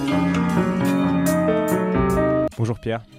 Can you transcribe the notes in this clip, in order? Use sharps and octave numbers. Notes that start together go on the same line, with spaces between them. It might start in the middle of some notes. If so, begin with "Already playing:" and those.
Already playing: C#3
F2
A#3
F#3
C#3
F2
D#4
A3
F#3
C3
D#4